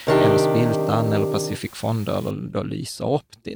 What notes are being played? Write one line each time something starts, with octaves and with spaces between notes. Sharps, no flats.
C3 D#3 D4 G4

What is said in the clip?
eller Spiltan, eller Pacific Fonder, eller då Lysa Opti.